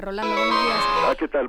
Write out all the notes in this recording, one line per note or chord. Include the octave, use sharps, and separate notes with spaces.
E4 B4
C#5
D#4 C6
G#4 D5
B4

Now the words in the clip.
Rolando, buenos días. Ah, ¿qué tal?